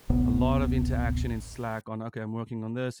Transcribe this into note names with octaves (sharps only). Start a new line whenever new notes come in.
D1 A1 C3 B3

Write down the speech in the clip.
a lot of interaction in Slack on, okay, I'm working on this.